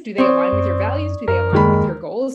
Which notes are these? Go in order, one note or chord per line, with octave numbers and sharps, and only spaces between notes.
C4 D5 C#6 D#6
F#2
F#2 A#4
D#2 G#3 B5